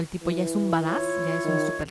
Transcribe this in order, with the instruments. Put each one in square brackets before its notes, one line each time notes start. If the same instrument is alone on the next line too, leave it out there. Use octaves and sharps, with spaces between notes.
[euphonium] E3
[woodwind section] E4 F4 C#5
[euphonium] D#3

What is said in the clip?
el tipo ya es un badass, ya es un super